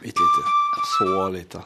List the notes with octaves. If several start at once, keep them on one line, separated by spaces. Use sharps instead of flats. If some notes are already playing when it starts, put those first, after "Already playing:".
D6
D6
D6
E6
D6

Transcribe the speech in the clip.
bitte lite. Så lite.